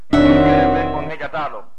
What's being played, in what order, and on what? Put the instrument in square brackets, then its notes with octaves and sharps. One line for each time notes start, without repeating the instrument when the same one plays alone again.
[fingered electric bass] F1 D4 [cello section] D#3 C4 [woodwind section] F#3 G3 [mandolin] E5 F#5